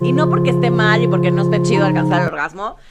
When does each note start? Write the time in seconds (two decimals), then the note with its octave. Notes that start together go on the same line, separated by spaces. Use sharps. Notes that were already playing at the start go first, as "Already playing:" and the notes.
Already playing: C#3 F3 F4
1.74 D#4